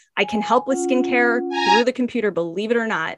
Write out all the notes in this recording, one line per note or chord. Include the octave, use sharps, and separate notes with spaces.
G#5
C#4 F4 F#5
G#5 A#5